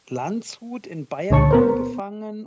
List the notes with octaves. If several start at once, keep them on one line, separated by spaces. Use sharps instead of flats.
C#2 A#2 D3 C#5 A5 C#6
B3 A#4 C5